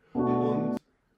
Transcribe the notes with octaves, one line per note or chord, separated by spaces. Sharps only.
B2 A3 D4 F#4